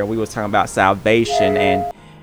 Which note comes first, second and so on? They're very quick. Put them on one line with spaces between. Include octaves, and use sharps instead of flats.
G#4 F5 E5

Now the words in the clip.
and We was talking about salvation and